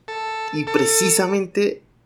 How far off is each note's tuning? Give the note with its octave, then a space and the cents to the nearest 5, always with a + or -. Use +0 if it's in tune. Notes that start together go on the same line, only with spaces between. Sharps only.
A4 +5
A4 +25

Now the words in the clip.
Y, precisamente